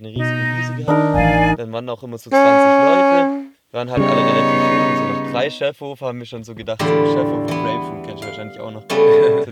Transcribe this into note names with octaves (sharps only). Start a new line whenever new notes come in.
B2 D#4
D#3 D4 D#4 A#4
A1 E3 D5 F5 G#5
C#4
C#3 G3 B3 D#4 C#5
E2 A2 D3 G3 F4 G4
E3 B3
F5
C#3 G3 A3 B3 C#4